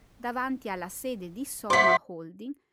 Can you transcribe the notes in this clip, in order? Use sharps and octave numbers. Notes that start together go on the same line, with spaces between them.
C5 E5 F#5 C6 D6 B6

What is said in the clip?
davanti alla sede di Soma Holding,